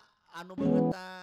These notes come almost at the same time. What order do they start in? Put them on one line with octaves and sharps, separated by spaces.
C#4 G#3 E3 B3